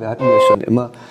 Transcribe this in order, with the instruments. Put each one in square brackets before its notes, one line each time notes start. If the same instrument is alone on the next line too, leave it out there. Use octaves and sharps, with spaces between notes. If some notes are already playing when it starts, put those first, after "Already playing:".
[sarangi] C5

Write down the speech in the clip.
Wir hatten ja schon immer